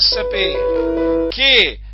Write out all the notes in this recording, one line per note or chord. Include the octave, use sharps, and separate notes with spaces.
B4
C#5
G4
B4
E4
A#4
B4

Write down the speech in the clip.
sapere che